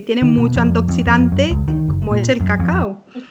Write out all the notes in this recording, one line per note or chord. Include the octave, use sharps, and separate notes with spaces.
D#3
B2
F2
F2
F2
F#2
C#2
D#3
F#1
A#2
F#2
F2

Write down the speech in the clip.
tiene mucho antioxidante, como es el cacao.